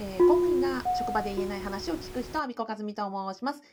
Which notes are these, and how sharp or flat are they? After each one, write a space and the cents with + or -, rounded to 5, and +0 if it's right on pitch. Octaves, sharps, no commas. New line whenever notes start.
F4 +30
F#5 -25
F#4 -10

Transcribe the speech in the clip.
えー、公務員が職場で言えない話を聞く人は、みこかずみと申します。